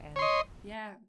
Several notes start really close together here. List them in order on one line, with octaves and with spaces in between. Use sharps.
C#5 C6 D#5